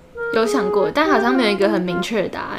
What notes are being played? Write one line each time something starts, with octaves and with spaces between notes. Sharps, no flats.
A#4
A#4
G#4
G4
G4
F4
F4
E4
F4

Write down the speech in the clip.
有想过，但好像没有一个很明确的答案。